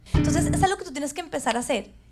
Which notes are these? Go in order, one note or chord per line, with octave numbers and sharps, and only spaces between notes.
D1 E2 C#3 D4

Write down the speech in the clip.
Entonces, es algo que tú tienes que empezar a hacer.